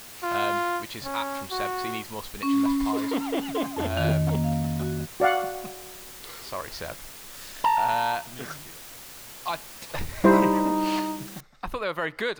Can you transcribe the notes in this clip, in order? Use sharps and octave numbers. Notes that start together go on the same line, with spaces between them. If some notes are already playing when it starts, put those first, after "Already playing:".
F4
C#4
F#4
C#4
B5
C6
B5
C6
F2
D#3
A#3
F5
F#4
F#4 D5 F5 F#5
A5 A#5
G3 D#4 E4 C5